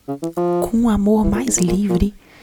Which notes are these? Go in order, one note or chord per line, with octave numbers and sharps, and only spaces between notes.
C#3
E3
F3
E3
A#2
G#2
A#2
A#2
A#2